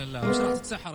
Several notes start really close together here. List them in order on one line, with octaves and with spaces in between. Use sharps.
A#3 G#3 B3